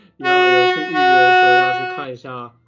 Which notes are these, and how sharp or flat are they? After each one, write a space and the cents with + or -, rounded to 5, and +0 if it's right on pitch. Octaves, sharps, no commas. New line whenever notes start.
F#4 -20
F#4 -15